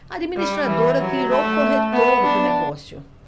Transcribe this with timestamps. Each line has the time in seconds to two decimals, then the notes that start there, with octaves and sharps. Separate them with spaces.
0.36 G3
0.67 E3
0.99 F#3
1.30 A3
1.92 B3
2.23 D4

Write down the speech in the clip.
A administradora tirou o corretor do negócio.